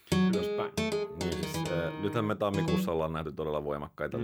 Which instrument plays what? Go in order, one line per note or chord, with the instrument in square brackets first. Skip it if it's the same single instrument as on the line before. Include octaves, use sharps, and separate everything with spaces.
[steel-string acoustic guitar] F#3
G#3
A3
G#3
F#3
F#3
D#3
E3
D#3
E3
F#3